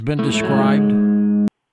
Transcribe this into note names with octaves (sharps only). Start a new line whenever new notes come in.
A2 A3
A2 A3
F#3
G#2 G#3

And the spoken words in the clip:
been described?